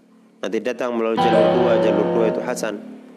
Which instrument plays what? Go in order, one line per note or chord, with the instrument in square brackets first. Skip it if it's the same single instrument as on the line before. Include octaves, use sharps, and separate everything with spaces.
[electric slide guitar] F3 B3 [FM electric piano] G5 B5
[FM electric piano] C#5 D#5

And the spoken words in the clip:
Nanti datang melalui jalur dua, jalur dua itu hasan.